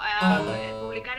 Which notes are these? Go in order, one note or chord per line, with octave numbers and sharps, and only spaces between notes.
F#3
D#3
G#2
A2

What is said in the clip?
eh, publicar